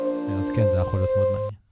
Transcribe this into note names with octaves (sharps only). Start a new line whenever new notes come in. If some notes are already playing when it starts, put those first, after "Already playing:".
Already playing: F3 A#3 D4 C5
C5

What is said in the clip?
אז כן, זה יכול להיות מאוד מעניין.